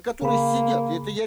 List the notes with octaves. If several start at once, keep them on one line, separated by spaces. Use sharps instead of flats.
C#3 A#3 G#4 B5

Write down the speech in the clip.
которой сидят, это я